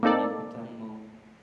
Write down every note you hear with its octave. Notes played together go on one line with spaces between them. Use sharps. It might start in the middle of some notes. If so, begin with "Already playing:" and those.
A#3 C4 D#4 A4 D5